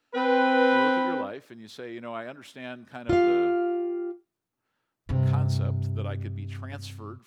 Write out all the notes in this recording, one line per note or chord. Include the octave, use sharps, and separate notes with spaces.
C4 B4
F4 G4 F5
G2 C3